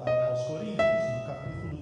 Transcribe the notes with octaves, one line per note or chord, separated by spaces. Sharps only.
D#5
E5